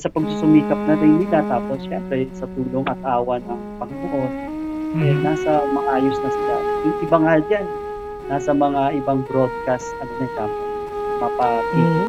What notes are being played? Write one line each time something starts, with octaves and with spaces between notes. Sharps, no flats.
G#3
G#3
F#3
F#3
G#3
C#4
D#4
F#4
G#4
G#4
F#4
G#4
A#4
A#4
G#4
G#4
A#4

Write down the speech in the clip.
sa pagsusumikap na rin nila, tapos syempre sa tulong at awa ng Panginoon, eh, Mhm. nasa maayos na sila. Yung iba nga dyan, nasa mga ibang broadcast ano na eh, company. Mapa TV Oo.